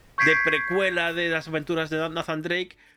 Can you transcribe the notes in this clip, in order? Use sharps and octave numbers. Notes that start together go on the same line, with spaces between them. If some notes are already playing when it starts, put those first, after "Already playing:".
C#6 G6 G#6 B6 C7 D7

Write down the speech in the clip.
de precuela de las aventuras de Nathan Drake,